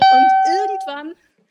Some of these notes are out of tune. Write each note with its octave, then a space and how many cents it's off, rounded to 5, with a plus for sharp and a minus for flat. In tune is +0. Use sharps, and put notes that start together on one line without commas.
G5 -35